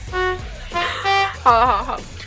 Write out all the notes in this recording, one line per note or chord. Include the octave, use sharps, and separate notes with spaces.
F#4
F4
G4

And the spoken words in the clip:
好了，好好，